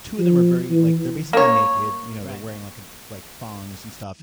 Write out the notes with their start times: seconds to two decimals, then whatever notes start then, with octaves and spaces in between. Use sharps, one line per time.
0.19 F3
0.70 E3
1.33 A#3 C#5